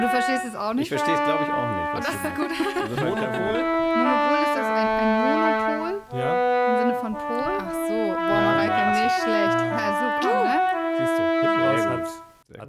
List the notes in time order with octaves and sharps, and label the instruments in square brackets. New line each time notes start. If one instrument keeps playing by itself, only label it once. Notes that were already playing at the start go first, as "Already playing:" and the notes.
Already playing: [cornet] F#4
D4
D4
C#4
A3
E4
D4
A3
B3
D4
E4
E4
F#4
E4
D4
F#4
E4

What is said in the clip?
du verstehst es auch ich nicht? verstehe es, glaube ich, auch nicht. Was Das du ist gut. kein Monopol. Monopol ist das ein, ein Monopol Ja, im Sinne von Pol? Ach so, boah, Ja, Mareike, ja, so. nicht schlecht. Ah. Ja, so komm, ne? siehst du. Hinten Sehr raus gut. hat Gut.